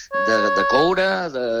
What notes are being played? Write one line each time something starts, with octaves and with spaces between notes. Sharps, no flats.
C#5